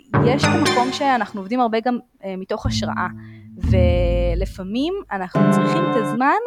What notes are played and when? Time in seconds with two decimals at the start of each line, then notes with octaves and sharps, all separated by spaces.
0.14 F#2 A2 D3 F#3 G#3
0.43 G#2 D#3 D4 D#6
0.65 A2 F#4 G5 C6 A6
2.65 A2
3.63 D#2 A2 C4
3.93 G#1
5.35 D3 E3 G3 G#3 C5